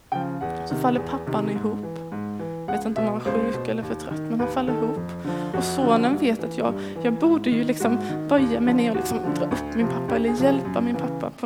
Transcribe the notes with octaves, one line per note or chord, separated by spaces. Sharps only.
C#3 F3 G5
E2 F#5
C3 D#3
E2
C3 D#3
G#2
E3
G#2
E3
C#2 F#5
B2 E5
C#2 C5
B2
D#2
D#3
D#2 B4
D#3 A4
F2
D3 F3
F2 F#4
D3 F3
G2
E3
G2
E3
G#2
D#3
G#2 F#4
D#3
D#2
D3 F3
D#2 F#4
D3 F3
D2
C3 F3
D2 G4
G#4
C3 F3
G#4
F#2
C#3 E3